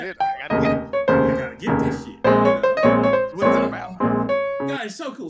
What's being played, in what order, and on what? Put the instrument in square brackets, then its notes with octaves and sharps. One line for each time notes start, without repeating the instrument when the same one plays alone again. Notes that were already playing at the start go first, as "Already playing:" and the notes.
[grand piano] G5
F1 D#2 C#3 D#5
D#5
C#5
F1 D#2 C#3 C5
F1 D#2 C#3
A#1 A#2 G#3 C4 C5
C#5
C5
D#5
A#1 A#2 G#3 C4 C#5
C#5
C5
A#1 A#2 G#3 C4 C#5
A#1 A#2 G#3 C4
C#5
C#3